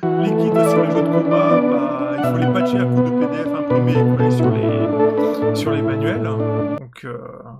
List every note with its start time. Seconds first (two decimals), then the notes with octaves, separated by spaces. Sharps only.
0.03 E3 F#4
0.27 A3
0.52 E3 E5
0.66 D5
0.76 D4 B4
0.95 A4
1.01 E3
1.13 B4
1.25 D4
1.31 D5
1.50 B3
1.74 D4
1.99 D4
2.18 F#5
2.23 B2 E5
2.42 F#5
2.48 B3
2.60 E5
2.73 B2
2.97 B3
3.22 D4
3.46 D4
3.70 B2 B4
3.95 B2 A4
4.19 B2 A4
4.39 E4
4.43 A2 F#4
4.63 E4
4.69 D4
4.80 E4
4.93 A3
5.00 A4
5.18 D4 B4
5.42 A2 A4
5.66 A2 E4
5.91 A2
6.15 A2
6.40 D4